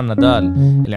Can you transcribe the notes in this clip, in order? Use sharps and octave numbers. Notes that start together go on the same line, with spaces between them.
F2 C#4
F2
C#3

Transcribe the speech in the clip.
نادال اللي